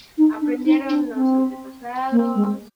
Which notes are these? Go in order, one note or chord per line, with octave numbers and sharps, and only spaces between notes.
D#4
D4
D#4
D4
C4
A#3
G#3